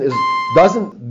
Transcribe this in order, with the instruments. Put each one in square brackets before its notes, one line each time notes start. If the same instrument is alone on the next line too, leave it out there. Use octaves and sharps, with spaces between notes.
[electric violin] C6